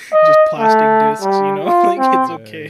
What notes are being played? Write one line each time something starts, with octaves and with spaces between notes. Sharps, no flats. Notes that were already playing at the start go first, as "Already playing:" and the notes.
D#5
A3
G3
F4
C4